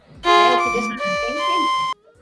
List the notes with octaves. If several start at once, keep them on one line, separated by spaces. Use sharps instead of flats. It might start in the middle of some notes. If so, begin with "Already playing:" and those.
F4 G#4
D6
D5
C6